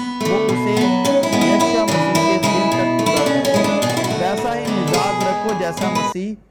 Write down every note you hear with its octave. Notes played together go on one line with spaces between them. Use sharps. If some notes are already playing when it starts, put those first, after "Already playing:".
Already playing: B3
D3 A3
B2
F#3 B3
G#2 C#4
E4
G#3 B3
E4
F#2 E4
C#3 E3 D4
F#2 E4
C#3 G#3 E4
B2
A3
E4
D4
B2 C#4
C#4
G#3 B3 E4
D4
B2 G#4
F#4
E4
F#4
A3
D2
D3 G#3 B3
A4
B2 G#4
G#3 B3
E2
B2 G#3
B4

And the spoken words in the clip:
وہ اسے یشوا مسیح کے دن تک پورا کر دے گا۔ ویسا ہی مزاج رکھو جیسا مسیح